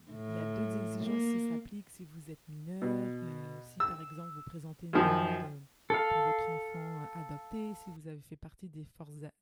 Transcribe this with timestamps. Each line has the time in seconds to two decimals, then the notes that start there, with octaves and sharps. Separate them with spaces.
0.11 A2
1.04 A#3
2.82 B2
3.80 E6
4.93 F#2 D#3 F3
5.90 A4 F5